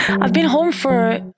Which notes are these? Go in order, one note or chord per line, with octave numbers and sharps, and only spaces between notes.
G3
F#3
F#3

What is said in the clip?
I've been home for